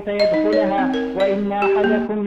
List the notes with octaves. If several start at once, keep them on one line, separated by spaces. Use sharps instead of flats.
D#5
D#4
C#5
C4
A#4
D5
G4
A#3